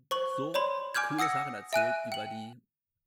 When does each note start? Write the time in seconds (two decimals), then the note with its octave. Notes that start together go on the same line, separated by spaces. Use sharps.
0.11 C5 C#6 F#7
0.54 C#5 D5 B5 C6
0.94 G#5 D6 F6 G6 G#6
1.19 F#5 D#6 E6 A#6 C#7
1.73 E5 G#5 F#6 D#7
2.12 G5 F#7